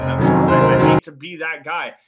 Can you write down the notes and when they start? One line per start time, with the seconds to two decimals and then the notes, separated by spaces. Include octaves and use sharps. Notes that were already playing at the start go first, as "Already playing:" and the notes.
Already playing: F1
0.18 F2 D#3 F#3 C#4
0.48 F1 C5
0.61 A#4
0.72 C5
0.79 D#3 F#3 C#4